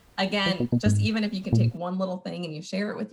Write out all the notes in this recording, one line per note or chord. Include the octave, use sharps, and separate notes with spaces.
F3
B2
B2
G#2
A#2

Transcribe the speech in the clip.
Again just even if you can take one little thing and you share it with